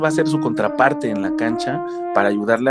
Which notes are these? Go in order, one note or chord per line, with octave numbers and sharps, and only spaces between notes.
D#4
D#4
D4
D#4
F4